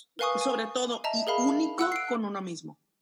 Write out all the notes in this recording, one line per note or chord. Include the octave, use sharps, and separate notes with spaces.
A#4 B4 F5 G#5 C#6 D#6
G#5
D#5 E5 A5 A#5
G#4 A#4 F5 B5
F#5 E6 F#6
C7 D7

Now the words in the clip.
sobre todo y único con uno mismo,